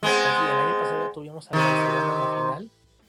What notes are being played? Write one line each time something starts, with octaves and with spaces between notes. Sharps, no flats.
G#3 B3 C4
C3 D#3